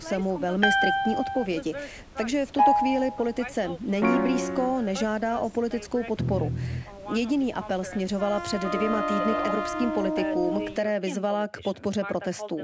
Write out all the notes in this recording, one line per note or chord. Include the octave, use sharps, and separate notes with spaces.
G5
D#5 G#5 B5
F#3 C#4 F4 C#6 F6 D7
F1 E2 B2 E3
F4
D4 D#5
D#4